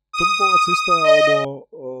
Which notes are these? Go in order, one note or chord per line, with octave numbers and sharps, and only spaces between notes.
D#6
D#5